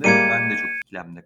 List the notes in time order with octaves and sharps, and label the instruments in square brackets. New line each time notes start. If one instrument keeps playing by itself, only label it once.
[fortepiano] G3 G#3 A#3 [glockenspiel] G#6 C#7 D#7